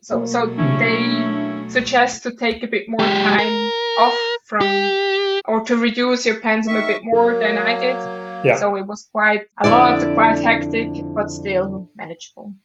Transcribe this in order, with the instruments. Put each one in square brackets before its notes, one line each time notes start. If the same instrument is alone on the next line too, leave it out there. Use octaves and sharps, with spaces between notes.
[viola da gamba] B2 F#3 A3 [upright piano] A#3
[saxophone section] C#4 E4 [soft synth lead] D4
[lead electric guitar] G#3 G4
A#4
G4
[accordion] D#3 E5 C#6
[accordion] F#3 A#3 [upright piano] A#4
[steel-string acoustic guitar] F2 D3 E4 D5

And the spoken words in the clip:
So so mm-hmm. they suggest to take a bit more time off from or to reduce your pensum a bit more than i did. Yeah. so it was quite a lot quite hectic but still manageable.